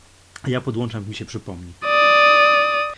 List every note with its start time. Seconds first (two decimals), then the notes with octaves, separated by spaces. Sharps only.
1.85 D5 D#6